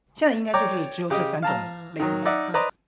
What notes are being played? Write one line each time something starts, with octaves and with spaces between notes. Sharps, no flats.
C#5 D5 G5 A#5 D6
C#3 G4 D#5
F5 A5 A#5
D#3 F#3
D#4 D5 E5 F#5
B4 C5 D5 D#5 A#5